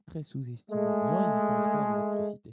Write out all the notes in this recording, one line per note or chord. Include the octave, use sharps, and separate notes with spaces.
G#3 A3